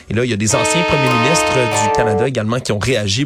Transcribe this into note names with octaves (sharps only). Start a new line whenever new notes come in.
D#4 A4
F4 D#5
D3 G3 A5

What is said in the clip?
Et là, il y a des anciens premiers ministres du Canada également qui ont réagi.